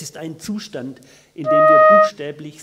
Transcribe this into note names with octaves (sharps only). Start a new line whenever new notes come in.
D#5